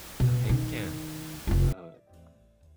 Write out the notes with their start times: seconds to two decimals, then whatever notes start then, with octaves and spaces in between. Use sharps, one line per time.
0.20 B2
0.49 D#3
1.47 F1 F4